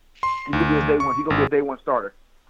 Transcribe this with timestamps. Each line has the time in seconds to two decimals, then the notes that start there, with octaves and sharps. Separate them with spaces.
0.23 C6
0.53 D2
1.00 C#6
1.30 G#1